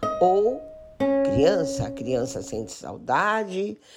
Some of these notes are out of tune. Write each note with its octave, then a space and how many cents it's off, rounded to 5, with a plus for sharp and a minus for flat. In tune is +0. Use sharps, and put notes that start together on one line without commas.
D#5 +20
C#4 -20